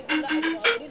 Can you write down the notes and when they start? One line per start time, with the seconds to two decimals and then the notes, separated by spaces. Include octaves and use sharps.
0.09 D#4
0.29 D#4
0.42 E4
0.65 A#4